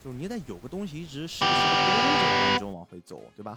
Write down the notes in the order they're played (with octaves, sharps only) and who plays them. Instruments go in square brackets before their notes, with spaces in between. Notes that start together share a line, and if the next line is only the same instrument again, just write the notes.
[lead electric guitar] B3 G4